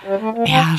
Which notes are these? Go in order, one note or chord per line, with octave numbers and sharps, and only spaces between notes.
G3
A3
A#3
C4